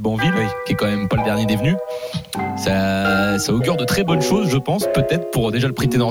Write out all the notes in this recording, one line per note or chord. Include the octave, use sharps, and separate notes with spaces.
G4 B4
B4 D5 D#5 G5 G#5 B5
G2 C3 G3 A3 C#4 F#5 A5
D#4 A#4 F#5 G5 F6
B4 D5 D#5 F5
B3 F#4 G4 C#5 F#5 G#5
F4 G#4 C5 C#5 D#5 E5
A#3 F#4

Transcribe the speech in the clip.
Banville, qui est quand même pas le dernier des venus. Ça, ça augure de très bonnes choses, je pense, peut-être pour déjà le prix Ténor